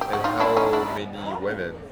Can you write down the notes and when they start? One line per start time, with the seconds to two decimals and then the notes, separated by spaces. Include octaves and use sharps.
0.01 G4
0.13 F#4
0.24 D#4 F4
0.40 D4 E4
0.57 C#4 D#4
0.73 D4 E4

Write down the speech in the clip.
And how many women